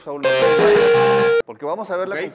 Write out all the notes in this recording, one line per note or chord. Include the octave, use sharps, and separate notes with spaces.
C3 C5
A#4
F3 G#3 C4 G#4
A#4
C3